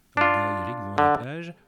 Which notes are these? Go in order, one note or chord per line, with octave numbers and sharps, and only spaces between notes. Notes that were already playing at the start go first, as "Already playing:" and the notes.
D4 F4
D3